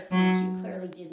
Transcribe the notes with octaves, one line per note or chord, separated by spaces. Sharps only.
F#3